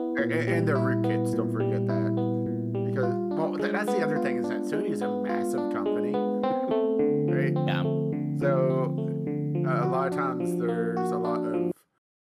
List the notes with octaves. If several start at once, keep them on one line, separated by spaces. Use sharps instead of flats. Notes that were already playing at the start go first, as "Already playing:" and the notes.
Already playing: B3 E4
A#2
G3
E4
B3
A#2
G3
E4
B3
A#2
G3
F4
D4
G#3
B3
F4
D4
G#3
B3
F4
D4
G#3
B3
C4
A3
D3
F3
C4
A3
D3
F3
C4
A3
D3
F3
F#4
D4
F3
A#3
F#4
D4
F3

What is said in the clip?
A- and their rootkits. Don't forget that, because well, th- that's the other thing is that Sony is a massive company, right? Yeah. So uh, a lot of times there's a lot of